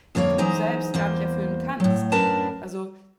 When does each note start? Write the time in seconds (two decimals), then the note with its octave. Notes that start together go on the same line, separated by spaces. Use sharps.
0.15 F2 D3 A#3 C#5 F5
0.38 E3 F#3 G#3 D#4 C5 A#5
0.94 E2 A#3 C5
1.80 A2 F#3
2.12 F#2 D4 E4 A#4 B4 A5